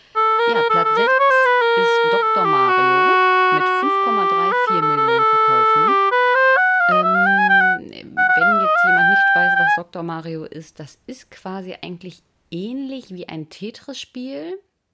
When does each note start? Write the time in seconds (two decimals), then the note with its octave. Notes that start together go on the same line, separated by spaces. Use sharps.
0.16 A4
0.39 A#4
0.55 A#4
0.70 A4
0.85 A4
0.97 A#4
1.07 C5
1.19 C#5
1.30 C5
1.46 B4
1.62 A#4
2.22 A4
2.45 G4
2.68 F#4
3.60 F#4
3.83 G4
4.52 B4
4.67 A4
4.82 A4
4.97 A4
5.08 A#4
5.18 A4
5.89 G4
6.12 B4
6.35 C5
6.57 F#5
6.80 F5
6.92 D#5
7.04 E5
7.15 F5
7.27 G5
7.38 G#5
7.49 G5
7.61 F#5
8.18 F#5
8.29 F#5
8.41 F5
8.52 E5
8.64 D#5
8.76 F5
8.87 F#5
8.99 G5
9.56 G5
9.67 G#5